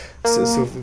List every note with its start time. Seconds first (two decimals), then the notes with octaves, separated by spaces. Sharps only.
0.25 A#3